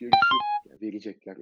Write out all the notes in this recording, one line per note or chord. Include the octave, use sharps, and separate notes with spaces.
G5
F6
C6
G#5